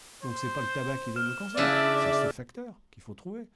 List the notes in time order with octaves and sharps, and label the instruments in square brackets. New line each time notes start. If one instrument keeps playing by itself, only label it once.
[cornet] C5
[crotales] F6 E7
[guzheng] C#3 D4 E4 [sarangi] D5 [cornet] E5